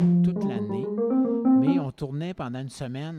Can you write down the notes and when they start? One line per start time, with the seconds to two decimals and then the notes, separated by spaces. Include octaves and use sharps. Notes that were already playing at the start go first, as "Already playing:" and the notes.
Already playing: F3
0.36 G#3
0.41 G3
0.56 G#3
0.69 G3
0.83 G#3
0.98 A#3
1.10 C4
1.25 A#3
1.45 C4
1.67 C#4